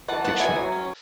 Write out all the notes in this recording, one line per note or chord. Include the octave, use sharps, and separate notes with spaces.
E3 F#5 A5
B3 F#5 A5
E3 E5 G#5
F#3
C#4